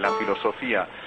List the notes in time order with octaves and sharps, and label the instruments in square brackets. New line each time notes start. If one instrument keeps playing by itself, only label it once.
[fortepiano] A4 C#6